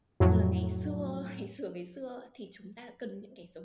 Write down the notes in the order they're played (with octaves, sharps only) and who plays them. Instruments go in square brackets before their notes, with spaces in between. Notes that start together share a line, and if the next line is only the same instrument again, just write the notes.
[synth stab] F2 A2 F#3